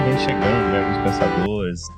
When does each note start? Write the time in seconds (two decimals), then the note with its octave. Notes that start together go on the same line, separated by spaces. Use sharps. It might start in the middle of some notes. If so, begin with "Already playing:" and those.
Already playing: E2 D3 G3 G4 A4 D5
0.15 G4
0.41 D2 D3 G3 G4
0.81 G4
1.20 E3 G3 G4 B4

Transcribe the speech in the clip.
vem chegando, né? Alguns pensadores,